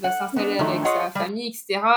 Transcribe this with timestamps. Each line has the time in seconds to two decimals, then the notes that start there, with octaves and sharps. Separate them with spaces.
0.04 F#5
0.36 B3 D4
0.59 G2 D#3 F3 A3 D4 D#4
0.85 F4 G#4 C#5 D#5 F#5
1.15 G3 A3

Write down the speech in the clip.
va s'installer avec sa famille, etc.,